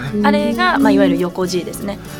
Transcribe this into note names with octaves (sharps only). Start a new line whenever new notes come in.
G#3
A#3
C#4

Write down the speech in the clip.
はい。あれが、まあ、いわゆる横 G ですね